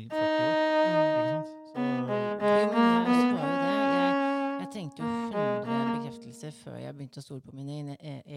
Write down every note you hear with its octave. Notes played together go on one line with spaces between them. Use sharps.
D#4
B3
G#3
G#3
A#3
B3
C#4
A#3
G#3
A#3